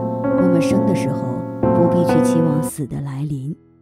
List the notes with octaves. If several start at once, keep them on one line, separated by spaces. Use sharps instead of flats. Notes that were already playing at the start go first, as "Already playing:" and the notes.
Already playing: A#2 F#3 A3 C4
C#4
C4
C#4
A#2 F#3 A3
A#2 F#3 A3 C4
B3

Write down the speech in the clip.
我们生的时候不必去期望死的来临，